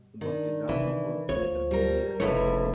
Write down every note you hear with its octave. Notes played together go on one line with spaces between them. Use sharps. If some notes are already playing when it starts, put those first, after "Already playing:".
D#3 D4
C3 E3
D2 F3 C#5
G3 A#4
F1 C#2 A2 E4 B4 C#5